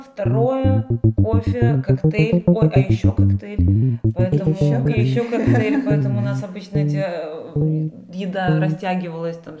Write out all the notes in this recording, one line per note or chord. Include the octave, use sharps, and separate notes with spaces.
A#2
C3
G2
A2
A#2
A2
G2
G2
G2
A#2
D3
C3
C3
D#3
D#3
F3
F3
D#3
C3
A2
G2
G2
F2
G2
A2
C3
A#2
A2
A#2
D3
D#3
D3
C3
D3
A#2
C3
A#2
D3
C3
A#2
C3
D3
D3
D#3
D#3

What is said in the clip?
второе, кофе, коктейль, ой, а еще коктейль. Поэтому и еще, коктейль. еще коктейль, поэтому у нас обычно эти э, еда растягивалась, там,